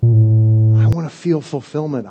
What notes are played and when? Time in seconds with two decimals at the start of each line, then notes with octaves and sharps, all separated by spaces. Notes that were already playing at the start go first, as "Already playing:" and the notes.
0.02 A#2
0.13 A2